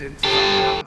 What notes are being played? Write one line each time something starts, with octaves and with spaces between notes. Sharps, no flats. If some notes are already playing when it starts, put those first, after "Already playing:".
G4 A4